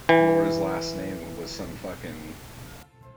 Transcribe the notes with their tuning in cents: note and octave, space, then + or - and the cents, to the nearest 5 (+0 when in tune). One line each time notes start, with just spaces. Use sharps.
E3 +0 G5 +45